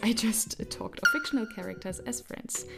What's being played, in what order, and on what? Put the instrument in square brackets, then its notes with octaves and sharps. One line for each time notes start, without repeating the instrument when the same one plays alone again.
[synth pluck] F6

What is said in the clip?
I just talked of fictional characters as friends.